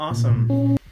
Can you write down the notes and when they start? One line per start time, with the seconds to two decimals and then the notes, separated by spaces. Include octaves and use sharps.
0.11 A#2
0.30 A#2
0.50 C#4